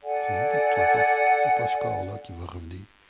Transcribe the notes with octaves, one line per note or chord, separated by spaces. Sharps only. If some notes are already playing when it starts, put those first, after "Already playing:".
A4 D5 F#5 G#5